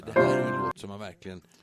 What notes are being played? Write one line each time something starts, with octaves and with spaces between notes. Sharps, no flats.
C3 G3 D4 F4 C5 C6